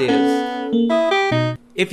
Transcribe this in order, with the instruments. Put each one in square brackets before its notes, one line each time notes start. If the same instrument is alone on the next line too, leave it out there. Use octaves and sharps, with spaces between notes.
[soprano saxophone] B3 [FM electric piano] C#4 A4
[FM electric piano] A#3
[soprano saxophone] E4 [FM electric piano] B5 D#6
[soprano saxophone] G4
[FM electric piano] B2 [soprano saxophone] D#4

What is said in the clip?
is. If